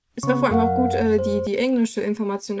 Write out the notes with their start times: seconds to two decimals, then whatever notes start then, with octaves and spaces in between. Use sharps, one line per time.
0.23 C#3 B3 C#6
0.50 F#2 A#4 F5 F#5
1.19 C5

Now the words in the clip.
es war vor allem auch gut, äh, die, die englische Information.